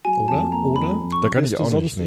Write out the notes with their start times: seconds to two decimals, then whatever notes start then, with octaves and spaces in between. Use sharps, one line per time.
0.05 F#3 G#5
0.28 F2 A5
0.52 A#3 A#5
0.76 F2 B5
1.00 F2
1.12 C#6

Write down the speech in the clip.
Oder? Oder? Da kann ich du auch sonst nicht, nee.